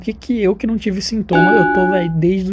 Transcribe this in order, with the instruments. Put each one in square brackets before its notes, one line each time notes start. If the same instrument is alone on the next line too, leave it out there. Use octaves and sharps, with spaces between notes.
[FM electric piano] D4 F4 F#4 [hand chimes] G#5 F#6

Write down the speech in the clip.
que que eu que não tive sintoma, eu tô, velho, desde